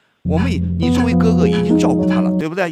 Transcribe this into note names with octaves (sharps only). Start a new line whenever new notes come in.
F1
F1
B3
F3
G#3
D#4
F#3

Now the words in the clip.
我们，你作为哥哥已经照顾他了，对不对？